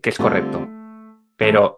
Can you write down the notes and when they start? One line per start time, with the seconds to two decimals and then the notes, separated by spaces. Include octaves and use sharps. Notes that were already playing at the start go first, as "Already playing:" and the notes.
0.19 D3 G3 A3 C4 F4
1.43 E3 A3